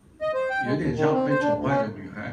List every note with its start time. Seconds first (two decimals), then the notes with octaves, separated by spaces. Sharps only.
0.21 D#5
0.34 C5
0.50 G5
0.65 G#3
0.78 D#2
0.97 D#3
1.13 C4
1.29 C5
1.42 D4
1.55 D2
1.69 C#4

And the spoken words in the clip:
有点像被宠坏的女孩。